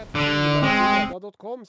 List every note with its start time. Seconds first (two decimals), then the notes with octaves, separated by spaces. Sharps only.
0.15 D3
0.63 G#3 C4